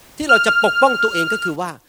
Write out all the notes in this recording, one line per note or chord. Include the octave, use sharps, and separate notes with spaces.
F6